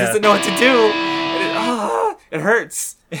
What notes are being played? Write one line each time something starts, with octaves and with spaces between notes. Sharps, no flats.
E4 D5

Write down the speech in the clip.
he doesn't know what to do and it ah it hurts.